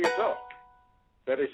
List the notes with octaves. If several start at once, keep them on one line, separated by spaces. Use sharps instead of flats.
B4 F#5 A#5